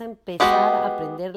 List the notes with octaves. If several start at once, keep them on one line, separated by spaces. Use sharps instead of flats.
G#3 B3 F#4 G4 D#5